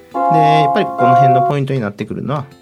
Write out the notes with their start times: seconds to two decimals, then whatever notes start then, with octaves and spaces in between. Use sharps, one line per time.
0.14 C#4 F4 C5
0.98 C4 F#4 C5 F5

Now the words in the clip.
でやっぱりここの辺のポイントになってくるのは